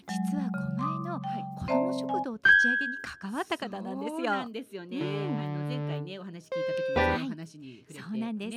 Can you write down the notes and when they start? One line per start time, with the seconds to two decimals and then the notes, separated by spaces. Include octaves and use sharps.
0.08 F#3 G#3
0.54 C#3
0.79 C6 D6 D#6
1.24 G5
1.68 C4 C5 D5 E5 A5 A#5
2.09 G#5
2.45 G6 G#6
5.01 D3
6.52 C5
6.96 E2 D4 G4 B4